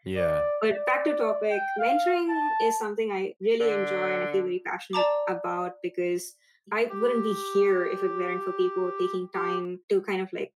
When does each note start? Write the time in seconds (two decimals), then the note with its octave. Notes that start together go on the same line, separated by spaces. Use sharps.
0.16 D5
0.72 D5
1.50 G5
1.78 F5
2.29 A5
3.60 D3
4.93 D5 A5 A#5 D6
6.90 G4
9.34 G4